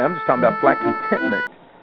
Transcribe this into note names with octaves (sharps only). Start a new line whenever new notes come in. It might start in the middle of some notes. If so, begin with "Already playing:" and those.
Already playing: A4
F3
E3 G#3
C4 E4
D4 F4
A4
C4 E4 B4
B4